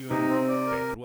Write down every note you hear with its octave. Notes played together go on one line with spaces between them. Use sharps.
C3 D#4
C4
D5
A#4